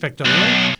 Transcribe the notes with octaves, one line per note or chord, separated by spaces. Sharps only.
B1